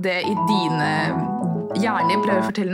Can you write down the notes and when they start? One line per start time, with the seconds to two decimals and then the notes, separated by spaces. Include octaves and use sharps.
0.23 G#2 A5
0.37 E3 B5
0.49 F#4 A5
0.67 B3
0.83 G#2
0.97 E3
1.11 F#4
1.26 B3
1.41 A2
1.55 G#3
1.70 A2
1.85 B3
1.99 A2 B5
2.14 G#3
2.29 A2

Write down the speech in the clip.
det i dine Hjernen din prøver å fortelle